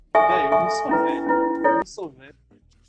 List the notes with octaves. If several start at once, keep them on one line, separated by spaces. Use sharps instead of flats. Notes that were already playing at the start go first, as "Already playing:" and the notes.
A4 E5 G#5 C#6
A4 E5 G#5 C#6
C#4 E4 B4
C#4 E4 B4
E4 A4 C#5